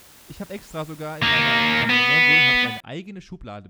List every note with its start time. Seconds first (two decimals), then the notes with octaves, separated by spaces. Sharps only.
1.23 A#3 D#4
1.90 B3